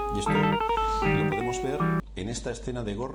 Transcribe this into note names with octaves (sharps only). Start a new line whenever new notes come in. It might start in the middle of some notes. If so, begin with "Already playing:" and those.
Already playing: G#4
G2 D#3 G3 A4
A#4
A4
A#4
A4
A#4
A4
G#2 D#3 G3 G4
G4
F#4
E3 G3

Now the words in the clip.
Y esto lo podemos ver en esta escena de,